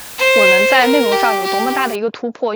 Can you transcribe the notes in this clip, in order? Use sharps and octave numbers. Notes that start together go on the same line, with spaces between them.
C5
A#4
G4
G4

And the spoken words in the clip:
我能在内容上有多么大的一个突破？